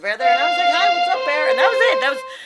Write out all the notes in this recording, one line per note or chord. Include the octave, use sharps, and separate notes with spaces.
F5
C5